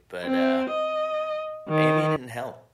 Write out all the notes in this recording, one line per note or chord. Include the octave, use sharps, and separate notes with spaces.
C4
D#5
D#3